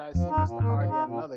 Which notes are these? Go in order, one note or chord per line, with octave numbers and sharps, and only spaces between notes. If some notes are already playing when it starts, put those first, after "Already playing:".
F2 F3
D#4
F#2
A#2
G#2 A#3
F3
D#4
A#2